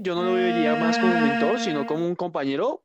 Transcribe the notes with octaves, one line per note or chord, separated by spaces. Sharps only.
A#3